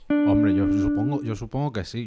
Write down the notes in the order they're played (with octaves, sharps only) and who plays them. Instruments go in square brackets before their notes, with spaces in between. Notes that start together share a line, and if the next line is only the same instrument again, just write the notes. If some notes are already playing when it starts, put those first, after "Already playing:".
[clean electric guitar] D4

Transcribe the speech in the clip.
Hombre, yo supongo, yo supongo que sí.